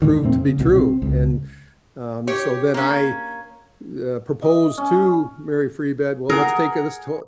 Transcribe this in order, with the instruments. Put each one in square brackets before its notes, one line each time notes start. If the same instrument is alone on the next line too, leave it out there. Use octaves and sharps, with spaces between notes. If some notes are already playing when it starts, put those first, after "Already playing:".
[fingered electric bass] G#2 D3 D#3
F2 A#2 A3 C4
C#3
C2 B2
C4
C#2
[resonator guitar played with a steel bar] G4 C#5
A#3 C#4
[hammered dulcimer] D#5
C#4
[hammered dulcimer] G#4 F#5 [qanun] A#4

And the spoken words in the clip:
proved to be true. And um, so then I uh, proposed to Mary Free Bed, well, let's take this to,